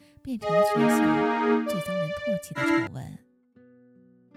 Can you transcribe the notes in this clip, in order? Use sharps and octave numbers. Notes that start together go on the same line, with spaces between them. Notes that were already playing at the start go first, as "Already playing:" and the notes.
G#4 D#5
A#3 D#4 G#4
D5
D4 E4 F6 A#6 C7